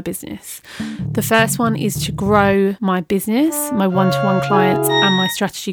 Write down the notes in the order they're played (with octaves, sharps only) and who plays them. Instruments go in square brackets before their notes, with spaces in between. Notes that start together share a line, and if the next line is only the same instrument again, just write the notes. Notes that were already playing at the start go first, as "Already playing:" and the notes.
[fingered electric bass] A3 D4
A2 D3 D#3 F#3
C#3 F#3 G3 A#3
C#3 E3
D#1 D3 E3
B1 G#2 D3
[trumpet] D4
[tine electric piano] C#3 [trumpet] C#5 [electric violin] F5
[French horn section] E4 F#4 G#4 [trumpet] G#5
[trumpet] A#5 [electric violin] A#6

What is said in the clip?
business. The first one is to grow my business, my one to one clients, and my strategy